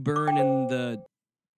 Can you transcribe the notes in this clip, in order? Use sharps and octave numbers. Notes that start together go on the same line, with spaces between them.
D6
G5
C5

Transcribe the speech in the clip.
burn in the